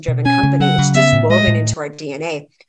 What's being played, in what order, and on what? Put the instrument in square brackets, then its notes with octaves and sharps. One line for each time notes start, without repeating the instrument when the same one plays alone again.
[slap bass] B2
[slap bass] C#4 [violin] G#5
[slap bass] C#3
[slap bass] F#3 [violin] F#5
[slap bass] C#3
[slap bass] B3 [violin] E5
[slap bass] A2
[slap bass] G#3 [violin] D#5
[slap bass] A2